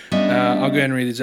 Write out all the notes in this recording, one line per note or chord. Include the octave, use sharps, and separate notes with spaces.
G3 B3 C#4 D4 D#5 E5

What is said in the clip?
Uh, I'll go ahead and read these